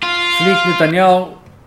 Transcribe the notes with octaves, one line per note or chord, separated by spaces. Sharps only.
F4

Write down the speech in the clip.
fliegt Netanyahu